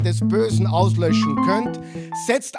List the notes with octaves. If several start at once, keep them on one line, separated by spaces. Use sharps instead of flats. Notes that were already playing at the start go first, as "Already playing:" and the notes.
Already playing: A2
A3
A2
A2
A3 D#6
C#6
C4 C6
C6
A5
E3 F#5
E3
A5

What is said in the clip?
des Bösen auslöschen könnt, setzt